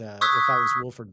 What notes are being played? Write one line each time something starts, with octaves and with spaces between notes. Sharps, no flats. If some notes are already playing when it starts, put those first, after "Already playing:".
C#6 D#6 E6 F#6 G#6 B6